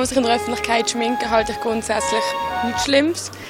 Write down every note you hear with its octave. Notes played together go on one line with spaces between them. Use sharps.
G#4
G#5
C#5 A#5
F#5 A#5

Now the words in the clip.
die sich in der Öffentlichkeit schminken, halte ich grundsätzlich nichts Schlimmes,